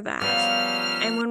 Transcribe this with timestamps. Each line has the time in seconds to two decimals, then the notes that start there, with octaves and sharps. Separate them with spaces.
0.21 F#2 C#3 F3 G3 B3 F6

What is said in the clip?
that. And when